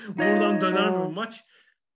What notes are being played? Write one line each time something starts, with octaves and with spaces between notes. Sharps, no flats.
D#4 F4 C#5 D#5
F#3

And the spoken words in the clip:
Buradan döner mi bu maç?